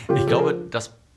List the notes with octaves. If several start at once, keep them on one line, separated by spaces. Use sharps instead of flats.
C#3 F4 G4
F3 G4 A4
G#4 A#4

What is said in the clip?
Ich glaube, dass